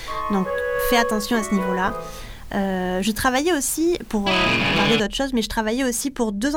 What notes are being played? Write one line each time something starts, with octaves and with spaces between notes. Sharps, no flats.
D#4 A4 D#5 A5 C6 C#6
G#4 B4 C#5
D4 F#4 G4 E5 C#6
G3 A#4 B4
D2 E3 A3 C5 D#6
E4 D#5
A#2 C#3
G2 C#3
E3 C#4
D3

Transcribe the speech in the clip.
Donc fais attention à ce niveau-là. Euh, je travaillais aussi, pour euh, parler d'autre chose, mais je travaillais aussi pour deux